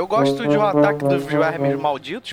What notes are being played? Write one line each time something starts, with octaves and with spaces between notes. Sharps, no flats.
C#3
D3
D3
C#3
D3
C#3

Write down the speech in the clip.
Eu gosto de O Ataque dos Vermes Malditos.